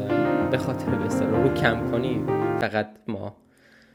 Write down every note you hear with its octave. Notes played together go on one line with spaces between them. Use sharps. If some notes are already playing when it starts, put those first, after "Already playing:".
Already playing: C3
D4 F4
D#3
C4 D#4
G2
D#3
G2 A#3
D3 C4
D#2 D4 F4
D3
C3
D#3
A2 D#4 G4
F4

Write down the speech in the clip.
به خاطر به رو کم کنی فقط ما